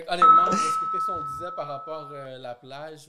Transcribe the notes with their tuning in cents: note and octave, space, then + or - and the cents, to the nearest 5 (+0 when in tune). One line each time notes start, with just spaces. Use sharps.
E6 -25